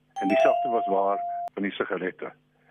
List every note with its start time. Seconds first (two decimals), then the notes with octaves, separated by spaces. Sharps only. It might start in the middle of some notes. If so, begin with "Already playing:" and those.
0.16 G5
0.30 E5
0.40 F5